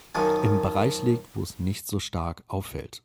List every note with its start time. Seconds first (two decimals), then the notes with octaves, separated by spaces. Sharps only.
0.15 F#2 D#3 F3 G#5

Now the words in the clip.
in einen Bereich legt, wo es nicht so stark auffällt.